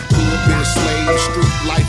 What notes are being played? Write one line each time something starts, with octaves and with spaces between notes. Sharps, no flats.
G2 F#3 F5
F3
A1 E4 B4 E5 D6 B6 C7 D#7